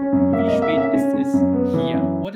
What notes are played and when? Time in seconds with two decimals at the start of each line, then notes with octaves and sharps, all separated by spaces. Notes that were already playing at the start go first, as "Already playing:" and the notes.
Already playing: C#4
0.12 F#2
0.32 A#3 E5
0.48 D#5
0.53 A#3
0.62 E5
0.73 C#4
0.78 E5
0.93 C#4
1.14 C#4
1.33 F#2
1.53 B3
1.74 E3
1.94 F#2